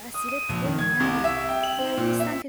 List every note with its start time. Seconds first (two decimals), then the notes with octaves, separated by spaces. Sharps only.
0.14 D#6
0.28 D#7
0.49 A#1
0.64 D#3
0.79 G#6
1.00 C2
1.24 E5
1.48 G5
1.63 F#7
1.79 C4
1.97 A#2
2.20 E5